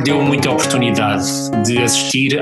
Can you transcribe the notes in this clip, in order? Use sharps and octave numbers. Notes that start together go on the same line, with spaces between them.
D#3 D#4
C3 C4
C3 C4
D#3 D#4
C#3 C#4
F4
D#4
C#3 C#4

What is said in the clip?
deu muita oportunidade de assistir